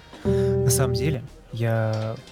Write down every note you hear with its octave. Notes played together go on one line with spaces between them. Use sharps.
E2 B2 F#3 G3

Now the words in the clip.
На самом деле, я